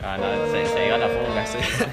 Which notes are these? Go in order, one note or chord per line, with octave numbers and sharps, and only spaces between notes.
A#3 B4 C#5
D#5
D5
C#5
C5 D5
A3